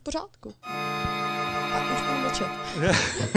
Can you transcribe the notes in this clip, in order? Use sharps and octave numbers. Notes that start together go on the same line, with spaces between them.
D3 G#3 F4 F#5 D#6